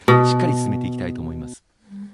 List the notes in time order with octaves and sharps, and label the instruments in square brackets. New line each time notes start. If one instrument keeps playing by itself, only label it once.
[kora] B2